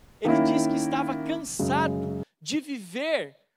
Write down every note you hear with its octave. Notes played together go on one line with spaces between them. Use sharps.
D#3 A#3 C#4 E4
F#2 C#3 G#3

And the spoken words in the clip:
ele diz que estava cansado de viver